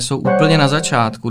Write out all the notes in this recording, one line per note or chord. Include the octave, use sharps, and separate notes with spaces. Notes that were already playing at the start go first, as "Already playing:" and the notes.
G3 C5 C#5 F#5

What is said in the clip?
jsou úplně na začátku,